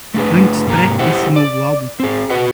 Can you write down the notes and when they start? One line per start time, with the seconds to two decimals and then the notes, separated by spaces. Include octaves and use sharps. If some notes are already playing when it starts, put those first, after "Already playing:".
0.14 A3 D4 G#4 B4
0.67 G#2 C3 A#3 A#4 A#5
0.99 E4 G4 G#4 C5 E5 F#5
1.36 D5
2.00 C4 G#4
2.30 F#4 B4 D#5 F#5